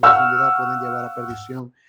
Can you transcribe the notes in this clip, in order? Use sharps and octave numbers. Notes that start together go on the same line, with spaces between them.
F5 F#5 C#6 E6 F6